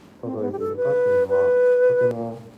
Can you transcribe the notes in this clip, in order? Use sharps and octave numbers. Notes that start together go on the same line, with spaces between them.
C4
A3
B3
G4
A4
B4
B4